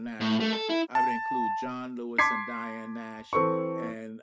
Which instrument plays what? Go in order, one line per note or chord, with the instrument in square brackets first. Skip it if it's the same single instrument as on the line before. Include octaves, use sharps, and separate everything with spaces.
[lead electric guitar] A2
A3
A4
E4
[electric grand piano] A5
[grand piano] A5 C6 D6 G#6 B6 C7
E3 C4 A4 B4 C#6